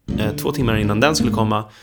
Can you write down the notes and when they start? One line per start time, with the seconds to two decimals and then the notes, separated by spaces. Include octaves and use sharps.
0.08 C#2 F#2 A#2
0.24 D3
0.60 G1 C2
0.81 D2 B2 D3
1.20 G1 G#2 A#3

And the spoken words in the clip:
två timmar innan den skulle komma,